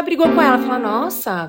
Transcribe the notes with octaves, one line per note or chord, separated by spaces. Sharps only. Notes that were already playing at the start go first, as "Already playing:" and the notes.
A#3 C4 C#4 G4